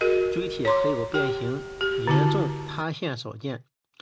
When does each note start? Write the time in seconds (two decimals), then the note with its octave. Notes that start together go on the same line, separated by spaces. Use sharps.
0.01 F#4 G#4 A#4 D#5
0.65 C#5 A#5 C6 D6
1.14 G4 G5
1.81 G4
2.07 D3 E4 F#4 A5